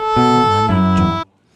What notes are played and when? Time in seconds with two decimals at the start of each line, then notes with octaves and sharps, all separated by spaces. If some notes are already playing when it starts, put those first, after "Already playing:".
Already playing: A4
0.16 B2
0.69 F#2 E4
0.98 E2